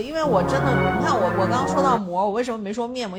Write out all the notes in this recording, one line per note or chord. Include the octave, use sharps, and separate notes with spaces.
D#2 C#3 F3
D#2 C#3 F#3 F#5
A2 F3
A2 F3 A5
F#2 D#3 F#3 A#5